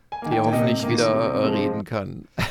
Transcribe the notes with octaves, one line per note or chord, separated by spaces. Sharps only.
G#5
D#3 A#3 G#5
G5
C3 D#5
D#3 A#3
C3
F3 G#3 C4